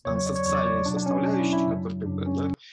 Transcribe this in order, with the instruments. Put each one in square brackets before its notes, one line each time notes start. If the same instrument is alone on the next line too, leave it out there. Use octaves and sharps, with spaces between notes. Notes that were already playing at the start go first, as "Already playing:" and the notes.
[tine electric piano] E2 C#3 F#3 C#5
C#5
D5
C#5
E2 C#3 F#3 C#5
D5
C#5
B2 F#3 D4
D4
C#4
B2 F#3 D4
E4
E4
F#2 C#3 F#3
F#2 C#3 F#3 D4
C#4